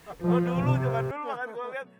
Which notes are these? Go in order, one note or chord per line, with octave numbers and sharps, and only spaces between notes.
F3
C3